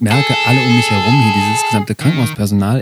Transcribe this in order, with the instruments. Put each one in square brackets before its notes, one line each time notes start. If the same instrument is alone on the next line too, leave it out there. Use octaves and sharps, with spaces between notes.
[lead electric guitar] G#4 [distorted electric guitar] A4
[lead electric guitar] D#3